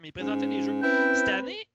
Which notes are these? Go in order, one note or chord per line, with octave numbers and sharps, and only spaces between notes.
G#2 C#4
C4 E4 B4 G5